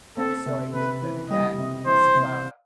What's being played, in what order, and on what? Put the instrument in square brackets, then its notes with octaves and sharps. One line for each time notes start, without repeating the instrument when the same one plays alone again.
[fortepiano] C4 [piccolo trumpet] A4
[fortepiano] C3
[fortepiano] C3 [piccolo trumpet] B4
[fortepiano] E3
[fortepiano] G3 [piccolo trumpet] D#5
[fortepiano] C3
[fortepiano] E3 [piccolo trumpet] C5
[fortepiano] C3